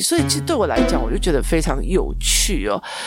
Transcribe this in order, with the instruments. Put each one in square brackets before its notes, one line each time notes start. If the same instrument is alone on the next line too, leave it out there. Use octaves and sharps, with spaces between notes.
[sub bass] E2 [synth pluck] C#3
[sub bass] E1 [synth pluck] B3 C4 E4
[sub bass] E1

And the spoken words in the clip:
所以，其实对我来讲，我就觉得非常有趣哦。